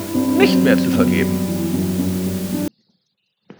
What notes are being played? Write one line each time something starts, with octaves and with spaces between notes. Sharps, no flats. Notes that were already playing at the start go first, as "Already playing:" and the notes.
Already playing: G2 E4
G2 C4
F#3 C4
F#3
F#2 B3
G3
E3
F#2
F#2
G3
E3 D4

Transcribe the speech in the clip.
nicht mehr zu vergeben?